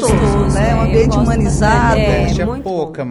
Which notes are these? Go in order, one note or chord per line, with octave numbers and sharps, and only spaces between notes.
G1 C#2 C#3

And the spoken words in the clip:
gostoso, né? Um eu ambiente gosto humanizado. A É, festa é pouca, bom.